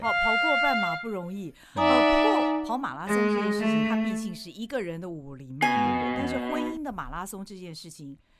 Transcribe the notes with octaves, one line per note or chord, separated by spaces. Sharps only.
F5
D#4 D5 E5 F#5 G#5 A#5
G#3
A3
B2 G#5